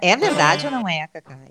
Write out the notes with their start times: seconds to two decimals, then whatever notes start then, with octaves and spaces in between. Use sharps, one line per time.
0.22 E3
0.29 D4
0.36 D3